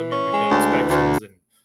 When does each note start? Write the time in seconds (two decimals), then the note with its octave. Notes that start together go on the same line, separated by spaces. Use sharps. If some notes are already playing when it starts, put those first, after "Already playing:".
Already playing: E3
0.12 C#4
0.31 G#3
0.51 D2
0.70 E3
0.89 D2